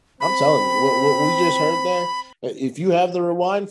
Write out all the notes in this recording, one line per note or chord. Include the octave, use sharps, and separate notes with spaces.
C4 B5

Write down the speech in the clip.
I'm telling you what, what we just heard there uh, if you have the rewind